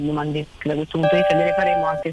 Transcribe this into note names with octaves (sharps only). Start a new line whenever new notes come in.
D5 G5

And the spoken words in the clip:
di domande da questo punto di vista gliele faremo, anche